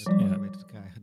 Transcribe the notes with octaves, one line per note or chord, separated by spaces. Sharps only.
F3 G3